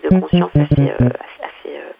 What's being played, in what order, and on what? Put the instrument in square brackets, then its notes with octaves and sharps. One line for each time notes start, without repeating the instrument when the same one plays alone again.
[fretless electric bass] F#3
F3
D3
D3
C#3
B2